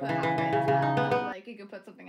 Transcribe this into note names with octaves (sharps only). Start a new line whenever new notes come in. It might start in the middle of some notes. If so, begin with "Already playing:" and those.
Already playing: C#3
E3
E3
E3
C#3
C#3
D#4
B3
B3